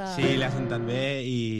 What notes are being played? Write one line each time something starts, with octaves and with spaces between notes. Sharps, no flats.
C2 D3 F3 F4 C#5 A6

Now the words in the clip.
Sí, li ha sentat bé i,